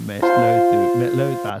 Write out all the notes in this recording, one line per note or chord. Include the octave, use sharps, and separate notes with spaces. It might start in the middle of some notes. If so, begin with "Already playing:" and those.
F4 C5 C6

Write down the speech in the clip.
meistä löytyy, me löytää